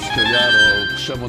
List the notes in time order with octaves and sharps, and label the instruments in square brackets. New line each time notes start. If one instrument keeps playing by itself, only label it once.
[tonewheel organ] G5
G#5
G#6
A5
G6